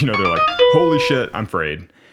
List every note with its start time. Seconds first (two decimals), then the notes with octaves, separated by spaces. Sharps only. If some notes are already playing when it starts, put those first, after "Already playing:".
0.14 C#6
0.25 D6
0.36 D#5
0.48 F5
0.59 B4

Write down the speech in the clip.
You know, they're like, holy shit, I'm afraid.